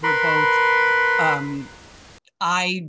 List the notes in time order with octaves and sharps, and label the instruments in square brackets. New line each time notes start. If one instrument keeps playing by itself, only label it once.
[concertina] A#4 B4 B5 C6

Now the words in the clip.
we're both. Um, I